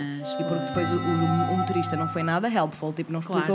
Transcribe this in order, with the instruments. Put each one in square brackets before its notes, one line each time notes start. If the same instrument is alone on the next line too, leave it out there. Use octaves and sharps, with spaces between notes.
[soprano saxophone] C4 [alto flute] D5
[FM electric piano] G#2 E3 B6 [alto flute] F#5 [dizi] E6
[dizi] E6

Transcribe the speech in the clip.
Coitadinhas, E porque pois. depois o, o- o motorista não foi nada helpful, tipo, não explicou Claro.